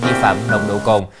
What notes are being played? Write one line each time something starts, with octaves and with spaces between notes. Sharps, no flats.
E2 B2 A#3 C4 G4
C#2 G#3 F#6